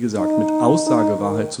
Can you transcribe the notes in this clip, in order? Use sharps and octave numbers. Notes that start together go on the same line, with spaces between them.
D#4
D#4
D#3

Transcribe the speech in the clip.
gesagt, mit Aussagewahrheit zu